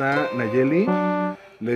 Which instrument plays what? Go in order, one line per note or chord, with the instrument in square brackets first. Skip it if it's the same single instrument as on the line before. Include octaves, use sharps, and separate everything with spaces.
[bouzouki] D#4 C5
[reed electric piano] F#3 [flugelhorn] D4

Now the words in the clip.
a Nayeli. Le